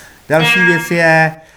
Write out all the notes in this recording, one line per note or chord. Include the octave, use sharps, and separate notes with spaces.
A#3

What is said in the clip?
další věc je